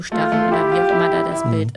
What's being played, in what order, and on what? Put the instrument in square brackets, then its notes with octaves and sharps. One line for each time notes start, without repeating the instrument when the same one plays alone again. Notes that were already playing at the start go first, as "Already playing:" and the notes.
[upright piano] A3 [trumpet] F4
[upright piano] A3
[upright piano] E4 [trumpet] G4
[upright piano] F4
E4
E4
E4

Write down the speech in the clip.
starren oder wie auch immer da das Bild